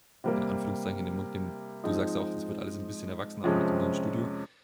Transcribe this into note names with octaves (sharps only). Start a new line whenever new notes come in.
C3 G3 A#3
G#2 F3 G#3 C4 D#4
F2 C3 F3 G#3 C#4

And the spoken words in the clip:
in Anführungszeichen in den Mund nehmen. Du sagst auch, es wird alles ein bisschen erwachsener, auch mit dem neuen Studio.